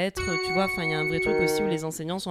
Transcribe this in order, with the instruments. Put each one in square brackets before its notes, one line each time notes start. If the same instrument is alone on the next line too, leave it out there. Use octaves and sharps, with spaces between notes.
[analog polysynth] F#4 C#7
[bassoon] D#3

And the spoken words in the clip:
être, tu vois, enfin, il y a un vrai truc aussi où les enseignants sont